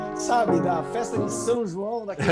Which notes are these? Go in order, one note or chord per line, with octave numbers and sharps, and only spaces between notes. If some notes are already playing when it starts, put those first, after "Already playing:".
Already playing: D#3 G#3 F#4
C#3 F#3 C#4 F#4 A#4
A#2 G#3 C#4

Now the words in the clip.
sabe, da festa de São João, da